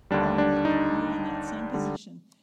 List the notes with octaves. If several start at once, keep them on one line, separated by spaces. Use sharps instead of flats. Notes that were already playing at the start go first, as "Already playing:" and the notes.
D#2 D3 G3 D4
D4
D#4
D3 G3